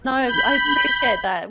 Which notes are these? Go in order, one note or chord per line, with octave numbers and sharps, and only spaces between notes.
B5 G6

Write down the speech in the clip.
no i appreciate that.